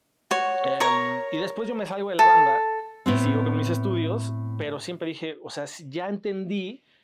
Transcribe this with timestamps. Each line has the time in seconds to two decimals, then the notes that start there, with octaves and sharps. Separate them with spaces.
0.31 F#4 C#5
0.80 A#4 C#5 A#5 C#6
2.19 A4
3.06 A2 B3 C4